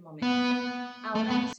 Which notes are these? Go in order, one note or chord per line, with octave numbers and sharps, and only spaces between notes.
B3
A3
B3